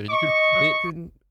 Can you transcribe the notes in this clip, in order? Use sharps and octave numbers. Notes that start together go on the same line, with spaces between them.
D#5 C#6